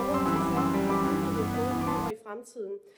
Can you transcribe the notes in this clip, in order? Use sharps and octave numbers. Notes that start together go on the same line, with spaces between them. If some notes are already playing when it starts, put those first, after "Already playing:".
Already playing: G3 C4 B5 D6
F#2
C6 E6
E3 E6
E3 B5 D6
F#2 C6 E6
G3
E3 B5 D6
E3
G2
B3
B3
E3
D6
B3 A5 C6